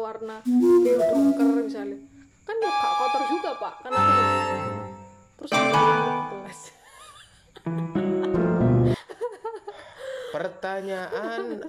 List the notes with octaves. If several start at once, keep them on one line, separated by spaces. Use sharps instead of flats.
B3
F4
B4
E5
C#4
C#4
G#5 D6
G2 C4 A4 A#5 E6
C3 A3 C4 D5 G5 D6
D#3 B3 G#5
E3
G3 E4 F#4 C#5 D#5
G2 A#2 F3 A3 C5
D1 B2 G3 A#3 E5